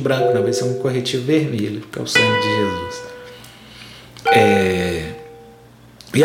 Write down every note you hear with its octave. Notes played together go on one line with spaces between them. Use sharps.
F#4 G4 B4 F5
B4
A#4 G5 F#6